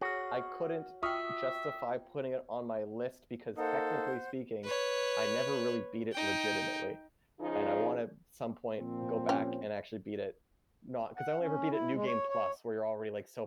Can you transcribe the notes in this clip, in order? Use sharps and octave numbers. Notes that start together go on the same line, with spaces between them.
F#4 G#4 C#5 F6
F4 E5 G5 C#6 D#6 F6
A#3 D#4 A4 C5 F#5
B4 C#5
D#4 G5
C#3 F3 D#4 F4 G#4
A#2 F3 C4
C#4 G4
F#5
C#4
E4
G#3
C#5
C#5